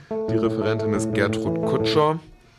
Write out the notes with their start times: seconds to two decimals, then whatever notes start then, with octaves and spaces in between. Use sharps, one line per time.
0.11 A3
0.28 A2
0.45 A2
0.61 A3
0.79 A3
0.95 A2
1.13 A2
1.29 A2
1.47 E3
1.63 A3
1.80 A2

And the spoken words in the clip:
Die Referentin ist Gertrud Kutscher